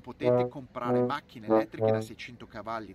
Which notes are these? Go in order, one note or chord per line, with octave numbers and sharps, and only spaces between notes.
B2
B2
A2
A2